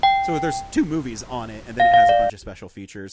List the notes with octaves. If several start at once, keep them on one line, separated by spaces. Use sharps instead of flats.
G5
F5
F5
D5